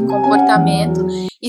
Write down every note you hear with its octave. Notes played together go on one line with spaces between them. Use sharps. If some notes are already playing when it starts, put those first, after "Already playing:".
Already playing: C3
G#5
C#4 G#5
F#5
E2
F#3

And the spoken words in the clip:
Uhum. comportamento, e